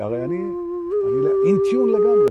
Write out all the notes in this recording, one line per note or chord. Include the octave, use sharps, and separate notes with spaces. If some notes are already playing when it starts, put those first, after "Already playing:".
F4
G#4
G4
G#4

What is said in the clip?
הרי אני, אני אינטיון לגמרי,